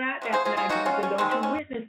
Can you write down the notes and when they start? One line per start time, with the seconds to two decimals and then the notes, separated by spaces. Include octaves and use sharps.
0.22 C3 F#3 A#3
0.33 G#4 C5
0.45 F4 G#4
0.57 F4 G#4
0.69 D#3 F#3 A#3 D#4 F#4
0.85 C#4 F4
1.03 C#4
1.18 D#3 G#3 C4
1.31 C4
1.43 C#4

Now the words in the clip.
out there now, Jesus, and don't you witness